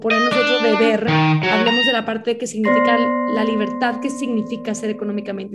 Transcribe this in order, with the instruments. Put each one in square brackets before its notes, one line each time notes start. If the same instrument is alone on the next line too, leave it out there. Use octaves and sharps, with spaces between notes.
[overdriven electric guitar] D#5
D4
D#3
F#3
A#5
[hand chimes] B3 C5 D5 C6 A#6 C7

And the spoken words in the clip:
ponernos otro deber, hablemos de la parte que significa la libertad, que significa ser económicamente